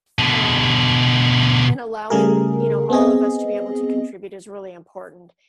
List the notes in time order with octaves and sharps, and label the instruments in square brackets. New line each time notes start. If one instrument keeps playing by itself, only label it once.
[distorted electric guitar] B2 D3
[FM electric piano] C#3 G3 A3 G#4 A#4
B3 C4 G#4 D#5